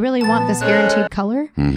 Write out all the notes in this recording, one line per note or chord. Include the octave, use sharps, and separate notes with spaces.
A#2 F3 B3 A5 A6
G#3 C#4 A4 C5 C#5 D#5 F#6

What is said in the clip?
really want this guaranteed color,